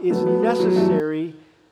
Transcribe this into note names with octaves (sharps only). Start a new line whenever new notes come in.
F#3 A3 B3
B3
B3
F#3
E3 G3 A3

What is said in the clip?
is necessary